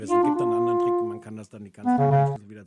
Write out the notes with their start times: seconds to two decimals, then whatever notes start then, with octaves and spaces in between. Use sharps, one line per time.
0.10 F4
0.23 D4
0.35 F4
1.86 B3
1.98 C#3
2.11 C#3